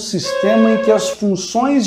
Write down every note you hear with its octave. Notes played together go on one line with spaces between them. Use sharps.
C5 C#5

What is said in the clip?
sistema em que as funções